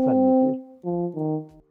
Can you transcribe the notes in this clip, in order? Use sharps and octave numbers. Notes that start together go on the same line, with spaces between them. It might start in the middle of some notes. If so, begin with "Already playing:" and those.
Already playing: C4
F3
D#3